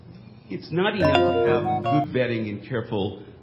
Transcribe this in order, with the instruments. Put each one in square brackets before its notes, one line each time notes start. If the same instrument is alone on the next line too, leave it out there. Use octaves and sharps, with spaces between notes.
[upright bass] F#2 C4 [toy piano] C#5 D#5 B5
[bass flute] F3 [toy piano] F4 [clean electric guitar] F5
[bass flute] A#4
[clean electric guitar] C2 G#2 D#3 [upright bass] D3 [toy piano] D5
[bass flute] F#5
[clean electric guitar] A#2 C#5 [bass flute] F5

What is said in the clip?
it's not enough to have good vetting and careful